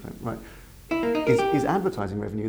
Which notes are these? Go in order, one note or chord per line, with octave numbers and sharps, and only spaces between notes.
E4
A#3
D#4
A#4
G4